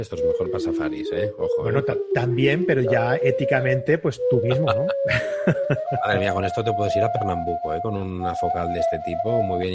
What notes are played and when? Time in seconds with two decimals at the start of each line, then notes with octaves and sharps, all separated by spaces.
0.16 B4
0.31 A#4
0.46 F#4
0.61 E4
0.83 D#4
1.05 G#4
1.17 C5
1.39 A#4
1.45 B4
1.51 A#4
1.65 G#4
1.80 G#4
1.95 G4
2.11 F#4
2.18 F4
2.40 E4
2.51 F4
2.62 F#4
2.74 G4
2.84 C#5
2.96 C5
3.07 B4
3.18 B4
3.29 C5
3.40 C#5
3.52 D5
3.63 C#5
4.19 B4
4.34 A#4
4.43 C#5
4.48 C5
4.63 C#5
5.08 D#5
5.30 D5
5.53 C#5
5.64 D5
5.75 D#5
5.86 F5
5.97 F#5
6.12 D#5
6.28 F5
6.42 F5
6.87 E5
7.02 F5
7.17 F#5
7.32 F5
7.47 F5
7.61 F5
8.21 F#5
8.36 F5
8.51 F#5
8.66 F5
8.77 E5
8.89 F5
8.99 F5
9.11 E5
9.19 F5
9.25 E5
9.40 F5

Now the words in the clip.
esto es mejor para safaris, ¿eh? Ojo. Bueno, ¿eh? también, pero ya éticamente, pues tú mismo, ¿no? Madre mía, con esto te puedes ir a Pernambuco, ¿eh? Con una focal de este tipo, muy bien.